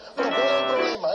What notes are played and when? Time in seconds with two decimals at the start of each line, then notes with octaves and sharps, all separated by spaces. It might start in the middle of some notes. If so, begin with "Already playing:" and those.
0.16 F3 C4 C#4
0.31 G2 C3 D4 E5
0.76 D2 A2 E4 F#4 D5